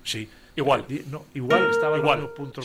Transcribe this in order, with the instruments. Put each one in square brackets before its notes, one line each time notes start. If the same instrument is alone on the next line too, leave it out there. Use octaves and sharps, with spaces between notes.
[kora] A#4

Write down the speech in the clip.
Sí. Igual. Eh, no, igual, estaba Igual. en los puntos